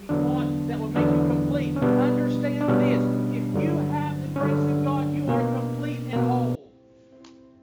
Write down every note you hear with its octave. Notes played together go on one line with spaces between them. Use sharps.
E2 D3 F#3 B3 D4
E2 D3 F#3 B3 D4
C#4
B2 G3 B3 D4
D4
B2 G3 B3 C#4
G2 D3 F#3
C#4
G2 D3 F#3 D4
B2 A#3
B2 A#3